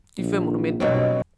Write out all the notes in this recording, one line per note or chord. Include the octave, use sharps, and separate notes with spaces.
A#1
G2 B2 F#3 C4